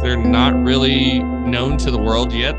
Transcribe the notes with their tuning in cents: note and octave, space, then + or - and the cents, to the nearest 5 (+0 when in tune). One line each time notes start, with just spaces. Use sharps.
B3 +15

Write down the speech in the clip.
They're not really known to the world yet.